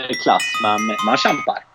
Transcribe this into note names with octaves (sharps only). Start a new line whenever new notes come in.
B6
A#6 D#7 F#7
D#6
C7
C6 D#6
C#7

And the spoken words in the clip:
klass, men man kämpar.